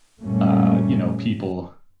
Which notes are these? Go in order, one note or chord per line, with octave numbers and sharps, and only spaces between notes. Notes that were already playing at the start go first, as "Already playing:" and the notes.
F#2 A#2 G3 A3 A#3 C#4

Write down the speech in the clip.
uh, you know people